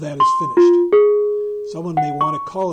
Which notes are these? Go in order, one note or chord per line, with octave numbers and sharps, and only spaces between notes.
C6
F4
G#4
F#5
C#6